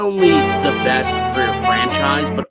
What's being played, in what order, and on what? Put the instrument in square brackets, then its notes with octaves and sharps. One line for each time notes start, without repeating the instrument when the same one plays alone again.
[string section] F#2 E3 A3 G4 G5
G4 G5
E2 B2 A3 F#4 F#5
G4 G5
F#4 F#5
F#2 F#3 A3 D#4 D#5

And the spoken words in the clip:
only the best for your franchise, but